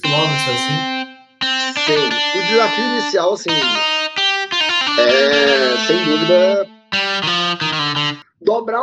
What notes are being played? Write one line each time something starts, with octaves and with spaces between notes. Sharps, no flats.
C4
C4
D4
D#4
D4
D4
D#4
F4
D#4
G4
F4
D#4
F4
C4
D4
A#3
A#3
A#3
A3
G3
D#3
F3
D#3
D#3
D3
D3